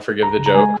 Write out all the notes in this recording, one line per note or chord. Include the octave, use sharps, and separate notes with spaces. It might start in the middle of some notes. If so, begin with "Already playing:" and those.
C#2 A#5
C#3
A#5
G#3 G#5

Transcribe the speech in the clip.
forgive the joke